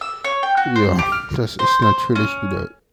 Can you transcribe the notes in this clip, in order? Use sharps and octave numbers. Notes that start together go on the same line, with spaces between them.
E6
C#5
G5
F#4
C5
G4
F6
C5
C5
C#4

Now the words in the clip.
Ja, das ist natürlich wieder